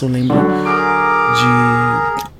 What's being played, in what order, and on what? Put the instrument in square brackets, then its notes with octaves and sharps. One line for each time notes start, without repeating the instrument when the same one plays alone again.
[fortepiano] D3 F#3
[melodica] G#4 A#4 A#5 [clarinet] D6